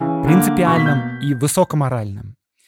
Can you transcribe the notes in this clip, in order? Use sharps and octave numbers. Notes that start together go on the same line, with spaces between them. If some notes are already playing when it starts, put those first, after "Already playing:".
Already playing: C#3 E3
D3 A#3
B2 A#3 C#6
B6
G6